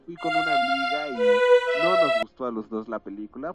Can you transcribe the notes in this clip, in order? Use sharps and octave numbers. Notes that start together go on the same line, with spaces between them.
F5
B4
E5